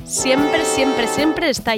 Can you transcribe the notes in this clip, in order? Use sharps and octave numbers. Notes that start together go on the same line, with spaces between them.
C4 C#4 D#4 F#4 G4 A4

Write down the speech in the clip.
siempre, siempre, siempre está